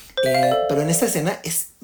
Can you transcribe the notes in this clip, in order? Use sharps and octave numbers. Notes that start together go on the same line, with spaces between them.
C5
E5
F5
D5
A4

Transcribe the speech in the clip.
Eh, pero en esta escena es,